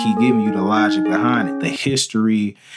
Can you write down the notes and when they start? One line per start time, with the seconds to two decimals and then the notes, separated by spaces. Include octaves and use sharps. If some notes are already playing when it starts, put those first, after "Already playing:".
Already playing: A#3 G#5
0.17 A4
0.46 D#4
0.76 D#4
1.05 G#4
1.36 C#4